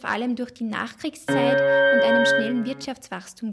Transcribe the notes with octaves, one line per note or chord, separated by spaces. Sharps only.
C#3 C#5 A#5 G6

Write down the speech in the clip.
vor allem durch die Nachkriegszeit und einem schnellen Wirtschaftswachstum